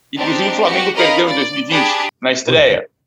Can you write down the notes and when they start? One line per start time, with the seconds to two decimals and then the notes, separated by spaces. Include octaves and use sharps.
0.17 C4 D4 D#4 G4
0.62 F#4 G4
0.95 C#4 A#4 D#5 F5 B5
1.27 D5
1.70 D4 G4 G#4 A5 B5